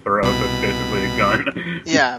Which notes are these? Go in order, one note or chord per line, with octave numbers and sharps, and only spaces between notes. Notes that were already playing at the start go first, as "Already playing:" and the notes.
C2 B2 B5